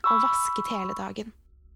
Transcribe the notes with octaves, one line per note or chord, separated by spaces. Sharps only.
B5 C#6 E6